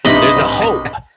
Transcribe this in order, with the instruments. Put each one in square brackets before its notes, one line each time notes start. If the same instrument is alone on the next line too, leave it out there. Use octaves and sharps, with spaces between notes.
[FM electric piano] B1 [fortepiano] G2 C3 D#4 [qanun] D#5 B5